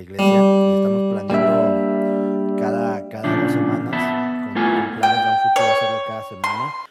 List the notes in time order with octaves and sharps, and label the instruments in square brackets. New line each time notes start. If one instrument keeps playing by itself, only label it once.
[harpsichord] G3
[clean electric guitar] G3 A#3 D4 E5
A#2 C#3 F3 D4
B3 E5 A5 B5
A3 B3 E4 F4 G#5
[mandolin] G5
C#5
C6